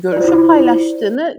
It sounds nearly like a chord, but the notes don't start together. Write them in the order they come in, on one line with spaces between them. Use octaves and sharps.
D5 F4 C5 E4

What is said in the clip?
görüşü paylaştığını